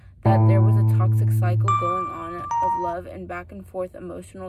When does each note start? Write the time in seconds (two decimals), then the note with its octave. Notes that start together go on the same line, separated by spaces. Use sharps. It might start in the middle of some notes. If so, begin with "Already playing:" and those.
0.26 A2
1.68 D6
2.51 A#5